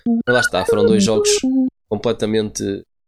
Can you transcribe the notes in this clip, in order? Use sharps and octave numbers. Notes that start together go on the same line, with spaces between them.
A#3
F#6
A5
A#4
G3
G#4
C4